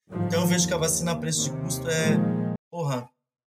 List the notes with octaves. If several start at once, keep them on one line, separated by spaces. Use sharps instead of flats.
G1 G#2 F3
D#2
D#2 C3
A#2 D#3 F3 G#3